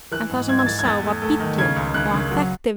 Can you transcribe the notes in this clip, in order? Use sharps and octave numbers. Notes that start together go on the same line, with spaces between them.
E3 F#6
G#2
G#2 G#6
G#6
E3 A6
G#6
E2 A6
A3
A3
D#3
C#3 G#6
C#2
C#3 F#6
C#3
F#3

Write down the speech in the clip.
en það sem hann sá var bílinn og hann þekkti